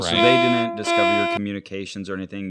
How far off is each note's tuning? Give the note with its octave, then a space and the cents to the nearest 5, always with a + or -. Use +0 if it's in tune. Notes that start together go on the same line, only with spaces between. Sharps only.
F4 -45
F4 -45